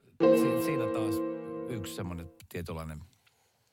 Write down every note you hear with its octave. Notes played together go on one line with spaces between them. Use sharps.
E3 A#3 C5